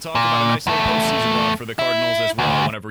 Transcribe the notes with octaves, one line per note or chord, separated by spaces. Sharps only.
A#2
E2 A3
E4
D2